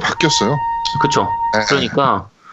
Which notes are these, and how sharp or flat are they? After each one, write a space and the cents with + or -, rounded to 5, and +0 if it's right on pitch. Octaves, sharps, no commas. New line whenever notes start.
A#5 -10